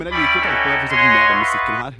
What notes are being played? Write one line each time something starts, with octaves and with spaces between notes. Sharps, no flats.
C#4 E4 C#5 D5 G5 B5
C#4 D#4 E4 F#4 G4 A4
C#5 D#5 F#5 G#5 C6
E4 F4 B4 D#5 F#5 C#6